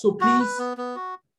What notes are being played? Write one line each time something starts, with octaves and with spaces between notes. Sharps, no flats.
F#4
B4
B3
B3
F#4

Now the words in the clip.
So please,